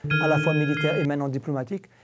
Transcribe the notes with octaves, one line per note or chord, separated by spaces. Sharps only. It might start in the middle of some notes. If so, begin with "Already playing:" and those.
D3
D#3 F6 G#6 D#7
F6 C7 G7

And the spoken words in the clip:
à la fois militaire et maintenant diplomatique.